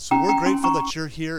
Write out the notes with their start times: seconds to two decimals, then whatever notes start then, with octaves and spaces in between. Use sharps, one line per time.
0.11 C#4 G5 A#5
0.29 C#4 G5 A#5
0.46 C#4 G#5 C6
0.63 C#4 A#5 C#6